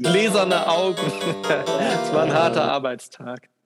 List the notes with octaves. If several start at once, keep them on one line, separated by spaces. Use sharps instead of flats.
E3 F5 G5
G2
G#3 E5 F#5
G#3
G2 B4 C#5
G2 B4 C#5
G2 G#4 A#4
E3 G4 A4
A#3 F4 G4
C2
A#2